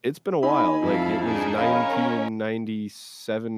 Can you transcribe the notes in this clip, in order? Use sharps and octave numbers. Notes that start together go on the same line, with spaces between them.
D#4 G#5 B5
F2 E4 A4 F5
D4 D#4 G#4
C#4 A#4 C#5 D#5 F5 B5